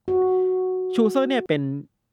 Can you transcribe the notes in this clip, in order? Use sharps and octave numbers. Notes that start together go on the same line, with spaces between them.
F#4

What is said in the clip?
ชูเซอร์เนี่ยเป็น